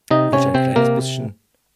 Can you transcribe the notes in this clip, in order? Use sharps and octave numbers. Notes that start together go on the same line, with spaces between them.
C3 D#4 D#5
C3 C#4 C#5
C3 C4 C5
C3 A#3 A#4